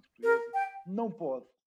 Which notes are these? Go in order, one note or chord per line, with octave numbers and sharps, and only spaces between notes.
A#4
G5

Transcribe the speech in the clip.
Portuguesa, não pode,